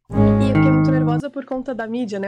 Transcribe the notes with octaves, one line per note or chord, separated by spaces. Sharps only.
G#1 G#2 G#3 C#4
D#3